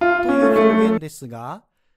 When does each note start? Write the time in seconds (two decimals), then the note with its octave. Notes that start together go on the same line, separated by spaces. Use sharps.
0.01 F4
0.29 C#4
0.42 A3
0.56 A3
0.69 A3